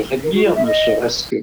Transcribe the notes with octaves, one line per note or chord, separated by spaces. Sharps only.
A#4
F#4
F4
E5
D#5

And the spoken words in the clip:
réduire, ne serait-ce que